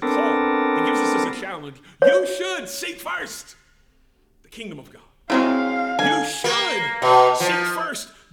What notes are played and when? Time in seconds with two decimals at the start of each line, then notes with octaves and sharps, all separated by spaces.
0.02 B3 C4 D4 A4 A#4
2.02 C#5
5.30 C#3 F#3 G#3 C4 E4 F5
5.99 D3 G#5
6.44 A#3
7.02 B2
7.40 F3